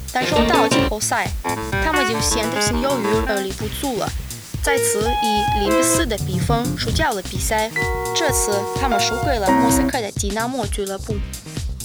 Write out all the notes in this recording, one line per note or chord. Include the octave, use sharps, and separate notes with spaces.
F#2 F3 F4 C5
D#3 A3 A#3 C#4 F4 A4
E2 B3 C#4 A4
D2 G3 C4 C#4 E4 A4
F2
A2
G3
F#4
D3
A2
E3
G#3
D#2
F#2
A2
C4
A#4
G#5
E4 C5
F2 D3
G#2 C#3 F3
D3 D#3 C4
G1 C#3 F3 D4
G1 B2
A1 E2 G#2
F#4 A#4 B6
F5
C2 C4 E4 C#5 A#5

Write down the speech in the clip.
但说到季后赛，他们就显得心有余而力不足了。在此以零比四的比分输掉了比赛。这次他们输给了莫斯科的迪纳莫俱乐部。